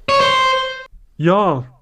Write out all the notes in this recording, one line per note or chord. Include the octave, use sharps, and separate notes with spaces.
C#5
C5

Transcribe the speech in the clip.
Ja,